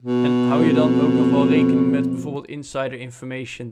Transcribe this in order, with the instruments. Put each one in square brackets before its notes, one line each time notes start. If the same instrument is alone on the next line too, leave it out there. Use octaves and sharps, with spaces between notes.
[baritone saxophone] B2
[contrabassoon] F2